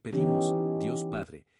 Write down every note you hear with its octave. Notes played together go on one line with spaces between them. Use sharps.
E3 B3 C#4 D#4 G4